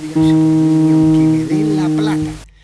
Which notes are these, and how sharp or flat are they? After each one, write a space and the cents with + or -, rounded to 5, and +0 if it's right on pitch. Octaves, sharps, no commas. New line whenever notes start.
D#3 +25
D#3 -15